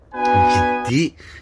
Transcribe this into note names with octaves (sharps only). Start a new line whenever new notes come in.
B3 D4 F#4 B4 G#5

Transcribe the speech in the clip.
ciddi